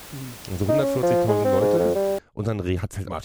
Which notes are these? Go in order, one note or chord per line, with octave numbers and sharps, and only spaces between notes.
D#4
C#4
F3
G#3
C4
G#2
F2
G3